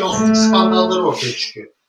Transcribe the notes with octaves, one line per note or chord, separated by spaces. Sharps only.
A3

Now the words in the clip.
Yolsuzluk skandalları ortaya çıkıyor.